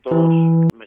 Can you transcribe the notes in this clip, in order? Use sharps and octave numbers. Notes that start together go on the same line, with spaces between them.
E3